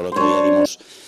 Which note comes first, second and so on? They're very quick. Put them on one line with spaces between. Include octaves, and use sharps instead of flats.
C5 C#5 D4